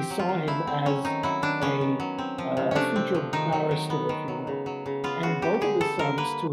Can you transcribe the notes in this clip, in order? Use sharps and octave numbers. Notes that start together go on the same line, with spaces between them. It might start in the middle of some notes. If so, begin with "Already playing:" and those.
Already playing: C4 G4
F#3
F4
D#3
A3 E4
C4
F#3 C#4
D#3 D#4
F#3 E4
D#3 D4
B3 C#4
D#3
F#3
C4
F3
C3
A3 C#4 D4
C4
F3
D#3 D#4
F#3
D#3
B3
D#3
F#3
C#3
F#3
C#3
B3 F4
C#3 F#4
F#3 G4
D3 G#4
G3 A4
D3 A#4
A#3 B4